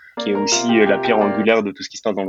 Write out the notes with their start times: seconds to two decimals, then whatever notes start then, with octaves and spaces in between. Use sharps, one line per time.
0.17 A#3 D5
0.35 A#4
0.52 C3 F4
0.69 G4
0.86 C3 G4
1.04 G4
1.21 A#3 D5